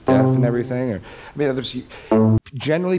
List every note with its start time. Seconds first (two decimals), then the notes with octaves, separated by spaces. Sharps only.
0.08 C3
2.12 A2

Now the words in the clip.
death and everything? Or, I mean, generally